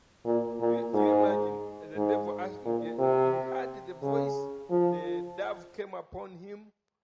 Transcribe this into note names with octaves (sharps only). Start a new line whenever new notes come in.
A#2
A#2
G#2
G#2
A#2
C3
C#3
F3